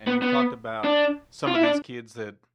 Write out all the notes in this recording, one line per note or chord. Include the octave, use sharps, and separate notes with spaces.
B3
B3
D4
F4
E4
D4